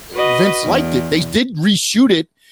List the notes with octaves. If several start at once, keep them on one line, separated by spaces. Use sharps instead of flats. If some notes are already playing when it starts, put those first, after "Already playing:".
F#4 B4 D#5
E2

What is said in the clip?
Vince liked it. They did reshoot it